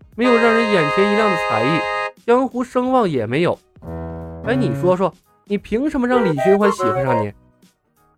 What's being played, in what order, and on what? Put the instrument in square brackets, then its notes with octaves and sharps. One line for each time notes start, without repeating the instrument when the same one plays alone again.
[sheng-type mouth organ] G#4 C5 D#5 G#5 A#5
[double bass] E2
C#3
[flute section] G4 A#4 B4
D#5 E5 G5
A4 A#4 C6 C#6
F#4 C#5 C6 E6
C#5 F#5
C5 C#5 D#5 A#5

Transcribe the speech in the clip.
没有让人眼前一亮的才艺，江湖声望也没有。哎，你说说，你凭什么让李寻欢喜欢上你？